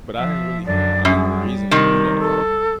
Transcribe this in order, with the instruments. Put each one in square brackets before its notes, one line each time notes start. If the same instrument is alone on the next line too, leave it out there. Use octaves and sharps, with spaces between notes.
[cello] F3 [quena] E5
[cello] F#2 D3 [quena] D5
[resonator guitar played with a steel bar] F#2 [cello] G3 [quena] G#4
[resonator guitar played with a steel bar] C3 D#3 [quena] A#4
[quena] A4